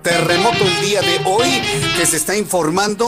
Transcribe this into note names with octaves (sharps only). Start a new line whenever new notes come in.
F4
F4
G4
F4
G4
G#4
G4
F4
G4
G#4
E4
F4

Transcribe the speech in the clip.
terremoto el día de hoy que se está informando